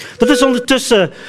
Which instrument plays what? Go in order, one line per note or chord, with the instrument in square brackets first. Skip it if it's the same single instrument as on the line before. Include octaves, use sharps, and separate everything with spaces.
[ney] B4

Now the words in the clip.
Dat is ondertussen